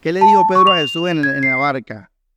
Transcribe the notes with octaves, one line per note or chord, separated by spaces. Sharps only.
A5
C#6
F7
G#6
C7